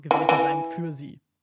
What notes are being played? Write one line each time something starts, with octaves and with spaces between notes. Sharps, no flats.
E3
E3